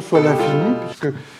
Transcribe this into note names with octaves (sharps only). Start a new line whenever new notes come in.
B2 A4
G4
G3 F4 A4
B2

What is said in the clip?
soit l'infini, puisque